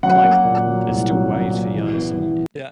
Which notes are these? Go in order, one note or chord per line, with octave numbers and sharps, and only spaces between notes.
F#3 F#5
A#3
A#2
F#3
C2
F#3
F#3
A#2
E3
B3
E3